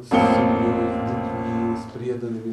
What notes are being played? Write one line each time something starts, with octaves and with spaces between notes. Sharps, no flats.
A1 F2 A#3 C4 C#7 G7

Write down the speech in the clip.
с семьей, с детьми, с преданными,